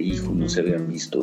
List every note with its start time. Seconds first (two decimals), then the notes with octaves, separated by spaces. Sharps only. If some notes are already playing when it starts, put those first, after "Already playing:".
0.10 A#1 A2 F#3
0.39 F3
0.69 E3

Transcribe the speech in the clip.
hijo, no se habían visto